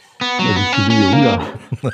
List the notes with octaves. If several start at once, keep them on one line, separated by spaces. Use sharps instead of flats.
B3
F#3
B3
C#4
C#4
A#3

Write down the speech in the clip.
Bah, je me suis dit, oula,